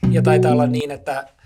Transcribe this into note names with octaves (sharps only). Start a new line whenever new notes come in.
B2 F#3
F#4
B3